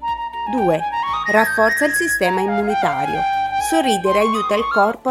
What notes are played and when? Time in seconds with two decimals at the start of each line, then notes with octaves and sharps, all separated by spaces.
0.02 A#5
0.17 A#5
0.31 A#5
0.47 G#5
0.58 G5
0.69 G#5
0.80 G#5
0.92 A#5
1.03 C#6
1.14 D#6
1.25 A#6
1.36 G#6
1.47 G6
1.58 G#6
1.69 A#6
1.81 G#6
1.93 G#6
2.04 G#6
2.25 A#5
2.37 G#5
2.48 F5
2.67 F5
2.70 G5
2.82 F5
2.93 G5
3.04 G#5
3.15 G5
3.50 G5
3.60 G#5
3.71 G5
3.83 G5
4.05 C6
4.20 C#6
4.35 D#6
4.50 C6
4.60 C#6
4.71 F6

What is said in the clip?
2. Rafforza il sistema immunitario. Sorridere aiuta il corpo